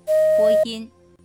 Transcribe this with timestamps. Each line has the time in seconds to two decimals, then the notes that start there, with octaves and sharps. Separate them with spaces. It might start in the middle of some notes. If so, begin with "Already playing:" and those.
0.08 D#5